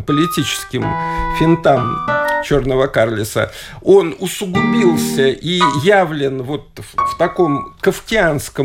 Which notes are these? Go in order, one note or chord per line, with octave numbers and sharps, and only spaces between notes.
D#6
G4
E3 B4
B3 D6
D4 E5 D6
A#5
D#3 G3 A#3 G4
D#5 B5 C#6 F#6
C#6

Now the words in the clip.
политическим финтам черного Карлиса, он усугубился и явлен вот в, таком кавкианском